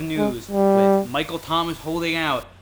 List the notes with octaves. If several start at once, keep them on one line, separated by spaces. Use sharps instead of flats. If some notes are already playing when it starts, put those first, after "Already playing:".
G#3
G3